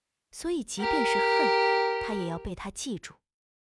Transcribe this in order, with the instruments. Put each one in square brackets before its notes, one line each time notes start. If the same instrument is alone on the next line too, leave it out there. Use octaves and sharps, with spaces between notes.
[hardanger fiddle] G4 A#4